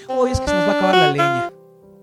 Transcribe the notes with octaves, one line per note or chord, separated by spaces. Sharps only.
C4
D4
F#4
F4